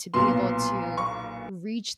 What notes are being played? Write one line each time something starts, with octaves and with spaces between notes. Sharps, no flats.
B1 A#2 F#3 B3 C6
C#6